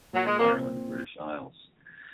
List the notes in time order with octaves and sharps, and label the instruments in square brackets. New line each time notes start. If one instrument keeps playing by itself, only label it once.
[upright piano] A#2 [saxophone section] F#3
[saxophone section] G#3
[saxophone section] A#3 [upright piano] C4